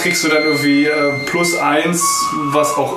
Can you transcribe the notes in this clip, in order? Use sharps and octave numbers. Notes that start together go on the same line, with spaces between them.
C7
C#6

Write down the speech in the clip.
kriegst du dann irgendwie äh, plus eins, was auch